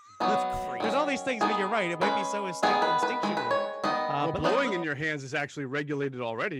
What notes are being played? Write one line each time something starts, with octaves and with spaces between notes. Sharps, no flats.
F#3 B3 D#4 F#4
D#3 F#3 C#4
D#3 B3 D#4 G#4
G#3 C#4 B4
D#3 G#3 B3 D#4 G#4
B4
B4
D#3 G#3
B4
C#5
D#3 B3 D#4 D#5
F#3 B3 D#4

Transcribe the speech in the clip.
That's crazy. There's all these things, but you're right. It might be so instinct- instinctual. Uh, well, but let's- blowing let's- in your hands is actually regulated already.